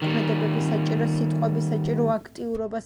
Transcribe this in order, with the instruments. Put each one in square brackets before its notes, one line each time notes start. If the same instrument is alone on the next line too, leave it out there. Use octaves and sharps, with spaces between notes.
[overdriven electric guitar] D#3 G3